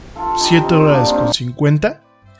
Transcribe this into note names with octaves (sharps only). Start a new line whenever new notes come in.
F4 A4
D#4 G4
C4 D#4
A#3 D4
C4 D#4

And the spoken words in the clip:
7 dólares con 50,